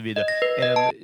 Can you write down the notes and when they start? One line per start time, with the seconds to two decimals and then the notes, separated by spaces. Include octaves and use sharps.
0.16 D#5
0.28 A#6
0.42 B4
0.62 D#5
0.76 A5